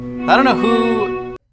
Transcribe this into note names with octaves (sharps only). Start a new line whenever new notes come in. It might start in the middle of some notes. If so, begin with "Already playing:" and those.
Already playing: B2
F#4
F#4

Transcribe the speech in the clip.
I don't know who